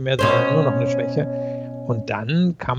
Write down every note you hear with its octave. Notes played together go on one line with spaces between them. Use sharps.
B2 C#4 C5